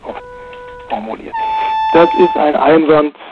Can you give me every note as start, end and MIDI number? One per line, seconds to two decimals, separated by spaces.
0.10 0.98 71
1.34 2.60 81